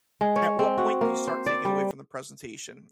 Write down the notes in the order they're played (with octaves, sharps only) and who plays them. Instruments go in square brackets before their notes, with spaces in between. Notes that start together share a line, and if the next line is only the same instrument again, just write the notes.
[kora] G#3
C#5
C4
F#4
A#3
C5
D5
G3